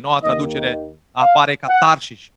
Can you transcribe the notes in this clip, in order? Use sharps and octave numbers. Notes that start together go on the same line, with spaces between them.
D#2 D#3 A#3 D#4 D#5
F5
F#5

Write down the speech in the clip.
Noua traducere apare ca Tarșiș.